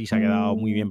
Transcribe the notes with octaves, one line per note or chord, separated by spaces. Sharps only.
A3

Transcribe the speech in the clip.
y se ha quedado muy bien